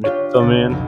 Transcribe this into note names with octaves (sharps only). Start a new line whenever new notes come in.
D4 F4 G4 C#5
C#2 A6
B1 F2